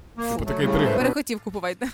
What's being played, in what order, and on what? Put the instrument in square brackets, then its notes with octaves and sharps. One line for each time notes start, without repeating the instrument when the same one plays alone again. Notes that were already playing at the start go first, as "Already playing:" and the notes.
[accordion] A#3
F#3 A3
[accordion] A2 C#3 A3 [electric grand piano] G3
[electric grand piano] B4 C5
B2 D4 B4